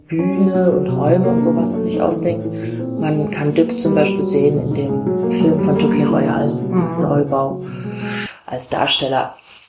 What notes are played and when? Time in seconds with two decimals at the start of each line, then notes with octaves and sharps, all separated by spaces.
0.19 C#4
0.37 F#4
0.54 F#3
0.72 F#3
0.88 C3
1.07 C3
1.24 A#3
1.40 D4
1.59 F#2
1.75 A3
1.93 D#4
2.11 E3
2.28 A2
2.44 E3
2.62 A#2
2.79 C4
2.97 G#3
3.15 G#3
3.31 F#3
3.49 A#3
3.67 B3
3.85 G3
4.02 F#3
4.19 F#3
4.36 B2
4.54 B2
4.71 G#2
4.89 G#3
5.06 F#3
5.23 A#3
5.40 F#2
5.58 G3
5.76 A#3
5.93 D3
6.10 E3
6.28 C#3
6.44 B2
6.62 G3
6.80 E3
6.98 B3
7.14 C#3
7.32 C#3
7.50 F#3
7.67 B2
7.84 G#3
8.01 G#3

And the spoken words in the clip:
Bühne und Räume und sowas was sich ausdenkt. Man kann Dück zum Beispiel sehen in dem Film von Touquet Royal, mhm. Neubau, als Darsteller.